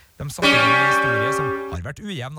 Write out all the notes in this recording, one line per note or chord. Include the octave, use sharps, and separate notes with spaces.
G3 C#4